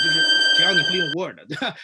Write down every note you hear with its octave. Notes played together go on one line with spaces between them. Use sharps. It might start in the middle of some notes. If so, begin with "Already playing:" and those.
Already playing: G6